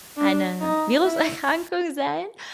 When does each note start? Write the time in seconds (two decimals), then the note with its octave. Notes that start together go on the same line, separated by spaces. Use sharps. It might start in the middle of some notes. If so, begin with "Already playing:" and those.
0.17 D4
0.61 D#4
1.05 E4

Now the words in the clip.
eine Viruserkrankung sein